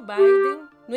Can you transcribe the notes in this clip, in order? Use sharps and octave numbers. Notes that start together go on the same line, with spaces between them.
G4